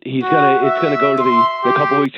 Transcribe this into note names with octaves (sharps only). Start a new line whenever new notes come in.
F#4
E5
C6
G4